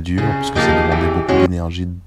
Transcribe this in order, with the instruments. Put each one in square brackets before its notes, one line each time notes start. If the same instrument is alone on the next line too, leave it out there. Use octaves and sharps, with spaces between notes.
[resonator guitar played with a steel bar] C#3 [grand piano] G#4
[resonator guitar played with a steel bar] F3 A#3 D#4 G4
[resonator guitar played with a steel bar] E3 [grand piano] G4
[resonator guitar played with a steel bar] G#3 C#4 [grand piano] F#4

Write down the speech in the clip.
dur puisque ça demandait beaucoup d'énergie